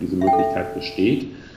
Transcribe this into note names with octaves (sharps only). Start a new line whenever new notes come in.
E5
G5
A4
E5